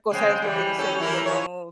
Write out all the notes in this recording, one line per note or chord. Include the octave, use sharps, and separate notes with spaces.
C#3 G#3 C4
E3 G3
C#4 A4
E3 E4 A#4
C#5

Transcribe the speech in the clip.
cosa es lo que dice gobierno